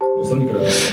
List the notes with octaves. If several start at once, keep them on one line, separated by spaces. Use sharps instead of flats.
G4 C5 A5
G4 B4 D5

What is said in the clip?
Bonsoir Nicolas.